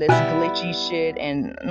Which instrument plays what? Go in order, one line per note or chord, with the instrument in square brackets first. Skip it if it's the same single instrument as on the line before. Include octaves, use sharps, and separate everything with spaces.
[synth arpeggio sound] B2 G#5 F#6 [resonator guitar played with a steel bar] G3 B3 E4